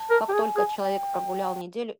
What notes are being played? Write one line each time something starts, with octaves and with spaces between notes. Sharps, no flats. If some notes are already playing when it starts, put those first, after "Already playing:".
Already playing: A5
A#4
G4
G#4 G#5
G#4
G5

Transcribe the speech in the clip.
Как только человек прогулял неделю,